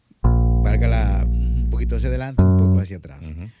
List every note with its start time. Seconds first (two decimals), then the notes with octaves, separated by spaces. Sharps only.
0.24 A#1
2.39 F#2